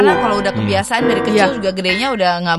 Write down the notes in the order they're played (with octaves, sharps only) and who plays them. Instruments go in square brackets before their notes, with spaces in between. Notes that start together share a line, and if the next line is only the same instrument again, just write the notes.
[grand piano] G1 B4 G5
G#1 E3 A#3
A#6 C7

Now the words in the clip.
karena kalau udah iya. kebiasaan yeah. dari kecil yeah. juga gedenya udah nggak